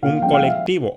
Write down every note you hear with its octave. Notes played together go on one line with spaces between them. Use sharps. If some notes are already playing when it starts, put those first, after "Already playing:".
A#2 F5
F3 G#3 C#4 G5
F5
F3 E5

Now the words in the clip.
un colectivo